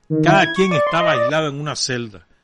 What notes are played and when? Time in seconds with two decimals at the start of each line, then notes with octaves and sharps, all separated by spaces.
0.10 D#3
0.26 E4
0.38 G#6
0.56 C#6
0.71 D5
0.87 C6
1.00 D#5
1.14 D5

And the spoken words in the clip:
Cada quien estaba aislado en una celda,